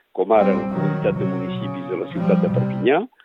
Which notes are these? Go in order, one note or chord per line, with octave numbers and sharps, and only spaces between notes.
G3 C4
D#3 F#3
C3 F#3
C#3
F3 G3
C3 G3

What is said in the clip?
com ara, a la comunitat de municipis de la ciutat de Perpinyà,